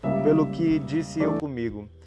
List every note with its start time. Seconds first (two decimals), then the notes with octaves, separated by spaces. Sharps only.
0.03 C#2 C#3 G3 A#3 E5
1.20 E3 A3 D4 D5